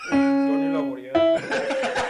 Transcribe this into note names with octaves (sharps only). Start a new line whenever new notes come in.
C#4
E4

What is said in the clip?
Johnny Laboriel.